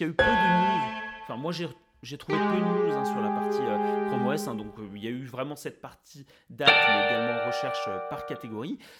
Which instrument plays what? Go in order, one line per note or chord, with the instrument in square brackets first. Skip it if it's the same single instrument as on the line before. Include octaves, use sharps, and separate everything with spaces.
[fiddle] A3 [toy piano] C5 [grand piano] G#6
[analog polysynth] G#3 G4
[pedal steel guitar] A#4 D5 F#5 G5 A5